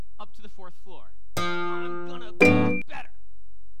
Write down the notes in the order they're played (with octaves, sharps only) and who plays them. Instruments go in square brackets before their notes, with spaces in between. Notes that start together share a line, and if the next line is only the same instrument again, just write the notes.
[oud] F3
[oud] D#2 A2 [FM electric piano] F#3 D4 [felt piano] B3 D7